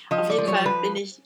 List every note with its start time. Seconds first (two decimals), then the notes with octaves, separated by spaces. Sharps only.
0.11 F3 D#5
0.30 D5
0.38 F3
0.47 C#5
0.65 F3 B4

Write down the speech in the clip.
Auf jeden mhm. Fall bin ich